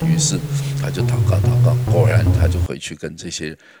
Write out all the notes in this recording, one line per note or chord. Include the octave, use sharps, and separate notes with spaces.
E3
D3
C#3
D3
C#3
B2
A2
F#2
G2
B2
A2
B2
A2
F#2
F#2
E2